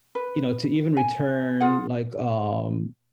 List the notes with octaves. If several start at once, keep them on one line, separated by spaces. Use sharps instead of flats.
B4
G#5
F4 G#4 F#5